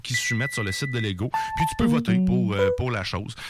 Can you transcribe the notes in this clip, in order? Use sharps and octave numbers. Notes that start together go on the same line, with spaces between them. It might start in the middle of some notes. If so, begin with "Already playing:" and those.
B6
A5
A5
A#3
F#3
B4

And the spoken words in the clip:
qui se soumettent sur le site de Lego. Puis tu peux voter pour euh, pour la chose.